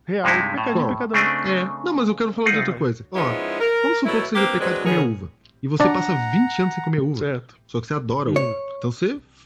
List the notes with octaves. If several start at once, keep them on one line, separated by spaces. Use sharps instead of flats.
G2 C3 G#3 D#4 E4
A2
C#3 A3 C4 D4 D#5
D#4 F4 F#5
F3 G#3 B3 C#4 D#4 E4
A#4
B2 F#3 A3 E4
A#3 C4 D4 G4 A#4 B4
F#3 G#3 C4 D4 B4 C5
B3 G#4 A#4 C#5
D4 D5 F#5 A#5
C#5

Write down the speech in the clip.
Real. Pecadinho, Qual? pecadão. É. Não, mas eu quero falar de Tá, outra vai. coisa. Ó, vamos supor que seja pecado comer Ah. uva. E você passa 20 anos sem comer uva. Certo. Só que você adora Hum. uva. Então você